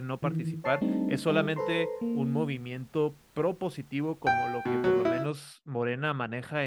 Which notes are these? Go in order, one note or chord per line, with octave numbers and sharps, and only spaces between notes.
D#3 E3
C#5 A5 C7
G3 A3 C4 D4 D#4
G3 E4 A4
A4 B4 C5 A#5 C6
A#3
G5
B2
F#3
E4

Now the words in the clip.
no participar, es solamente un movimiento propositivo como lo que por lo menos Morena maneja